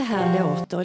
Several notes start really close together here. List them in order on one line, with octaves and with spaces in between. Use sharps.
G3 F#4 F3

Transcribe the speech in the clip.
här låter